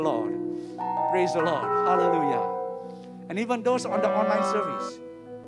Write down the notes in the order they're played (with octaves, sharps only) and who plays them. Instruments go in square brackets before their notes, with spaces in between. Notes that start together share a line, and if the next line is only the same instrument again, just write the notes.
[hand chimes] D#4 F4
F#5 A5 A#5
D#5 G5
B5 C6 D#6 F#6 A#6
G#4 G5 E6 F6
A#4 C5 F#5 G5 B5
[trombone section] G3 [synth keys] C#5 [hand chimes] F#5
[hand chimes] C#6 E6